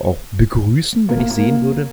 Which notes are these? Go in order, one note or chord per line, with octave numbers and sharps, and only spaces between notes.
A#3
A#3
A#3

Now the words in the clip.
auch begrüßen, wenn ich sehen würde,